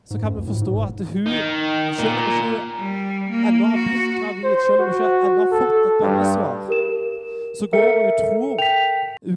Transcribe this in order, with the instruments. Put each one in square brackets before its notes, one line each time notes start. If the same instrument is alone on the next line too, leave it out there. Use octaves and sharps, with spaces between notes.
[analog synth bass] G#2
F#2
D2
A2
G#2
F1
[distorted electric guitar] D#3
A#2
[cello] G3
A#3
F#4
[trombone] C5
F#4
A4
G2
[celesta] G4 A#4 E7
[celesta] A4 C#7 [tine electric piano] A#4 E5
[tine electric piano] G5 B6 [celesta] F7